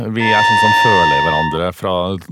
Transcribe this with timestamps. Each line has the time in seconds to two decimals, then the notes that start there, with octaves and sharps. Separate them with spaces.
0.24 A#5 A6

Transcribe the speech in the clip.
Vi er sånn som føler hverandre fra